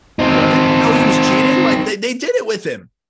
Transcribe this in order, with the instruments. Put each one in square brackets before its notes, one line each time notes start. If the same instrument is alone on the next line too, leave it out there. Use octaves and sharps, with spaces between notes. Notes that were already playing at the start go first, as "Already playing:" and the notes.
[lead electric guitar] C4 D#4